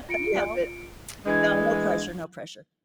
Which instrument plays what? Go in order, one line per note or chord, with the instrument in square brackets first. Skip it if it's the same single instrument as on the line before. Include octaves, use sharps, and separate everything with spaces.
[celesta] F4 C#7 D7
[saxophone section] E3 G#3 [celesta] D4 G#6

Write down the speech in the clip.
you know, no, no pressure, no pressure.